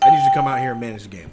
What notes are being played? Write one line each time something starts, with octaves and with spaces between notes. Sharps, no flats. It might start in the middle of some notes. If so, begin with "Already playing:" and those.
G5